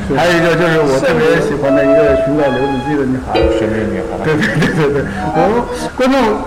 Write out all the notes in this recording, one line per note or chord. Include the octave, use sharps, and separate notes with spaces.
E5
D3
E5
G#5
E4 F4 A4 A#4 C5 C#5
D#4 F#5
A#3 C4 D#5 G5 G#5
C#3 F3 G3 A#3 G4 A#4
B4
E3 A#3 D#4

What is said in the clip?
还有一个就是我特别喜欢的一个寻找刘子骥的女孩，神秘女孩。对对对对对，我观众